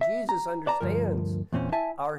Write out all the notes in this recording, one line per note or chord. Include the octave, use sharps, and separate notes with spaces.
E5
A#5
B4 D5 A5 A#5
D2 G2 F3 A#4
E2 A#2 C4 C#4
E4 E5 G#5 A5